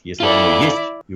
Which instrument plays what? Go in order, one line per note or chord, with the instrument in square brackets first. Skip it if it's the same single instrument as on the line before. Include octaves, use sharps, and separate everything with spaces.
[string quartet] E4 D5 [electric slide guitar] F4 A4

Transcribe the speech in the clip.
если оно есть и